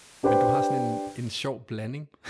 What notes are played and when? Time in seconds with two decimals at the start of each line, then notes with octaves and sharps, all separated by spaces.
0.23 D4 G4 B4 C5 G5